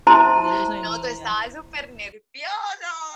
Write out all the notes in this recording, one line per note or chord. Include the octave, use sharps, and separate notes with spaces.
E4 C5 E5 A5 A#5 C6